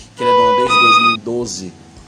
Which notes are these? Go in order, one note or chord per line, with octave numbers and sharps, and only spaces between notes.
B4
D#6